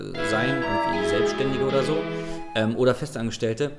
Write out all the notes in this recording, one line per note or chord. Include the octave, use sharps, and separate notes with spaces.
E4 B4 C#5 F5
D5 A#5
G#3 F#4 G#4 G#5
E3
G#5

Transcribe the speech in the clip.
sein, irgendwie Selbstständige oder so, ähm, oder Festangestellte,